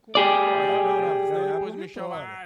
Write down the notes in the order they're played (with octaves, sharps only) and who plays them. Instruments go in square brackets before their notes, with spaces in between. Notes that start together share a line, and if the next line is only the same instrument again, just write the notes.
[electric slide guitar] G4 G#4 D5